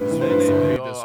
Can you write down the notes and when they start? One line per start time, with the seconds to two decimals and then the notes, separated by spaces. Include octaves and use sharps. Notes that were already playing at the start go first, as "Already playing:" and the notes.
Already playing: A1 G2 B4
0.11 E3
0.21 C5
0.30 G2 B4
0.48 G1